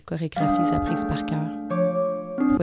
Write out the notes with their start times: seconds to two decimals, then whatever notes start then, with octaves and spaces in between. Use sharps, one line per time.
0.36 G3 G#3 B3 D4 F5
0.86 A3 G4
1.70 F3 C#5 D6
2.38 C4 D4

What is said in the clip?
chorégraphies apprises par cœur. faut